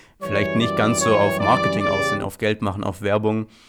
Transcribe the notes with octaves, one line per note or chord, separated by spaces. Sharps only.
F#2 E3 G3 C#5
D5
C#5
D5
E2 C#3 G3 D5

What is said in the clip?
vielleicht nicht ganz so auf Marketing aus sind, auf Geld machen, auf Werbung.